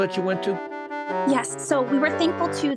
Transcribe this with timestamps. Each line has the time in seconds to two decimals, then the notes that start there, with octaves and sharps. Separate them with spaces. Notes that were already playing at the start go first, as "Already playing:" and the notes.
Already playing: F#3 F#4 G4
0.12 B3
0.31 F#3 E4 G4
0.52 D4
0.70 D4
0.90 D4
1.09 F#3 E4 G4
1.29 C#3
1.48 C#3
1.68 C#3
1.87 G3 G4 B4
2.06 G2
2.12 A4 C#5
2.25 G2 C#5
2.38 G4 B4
2.45 D3